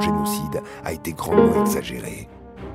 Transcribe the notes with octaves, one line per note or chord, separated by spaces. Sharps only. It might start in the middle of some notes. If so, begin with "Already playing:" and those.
Already playing: G#3
G#3
A#3
G#3